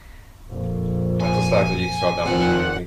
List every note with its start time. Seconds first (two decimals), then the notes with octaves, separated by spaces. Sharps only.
0.49 A#1 F2
1.20 G#5
2.26 E2 D#3 F3 C4 F#5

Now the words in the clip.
Hát azt lehet, hogy X-ra adnám, hogyha mondjuk egy